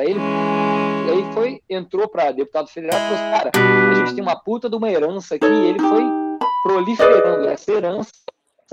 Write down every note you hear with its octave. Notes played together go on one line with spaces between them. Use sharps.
E3 G#3 C#4
G#3 E4 G#4
B2 G3 D4 B4
D#4 A4 C#5
D#4 G4
B5
G#4 B4 D5 D#5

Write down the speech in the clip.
Aí ele aí foi, entrou para deputado federal e falou assim, cara, a gente tem uma puta de uma herança aqui, e ele foi proliferando essa herança,